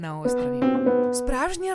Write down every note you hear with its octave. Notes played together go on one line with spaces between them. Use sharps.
B3
C4
C4
B3